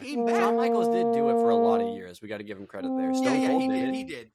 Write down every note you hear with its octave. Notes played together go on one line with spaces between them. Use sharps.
A#3
C4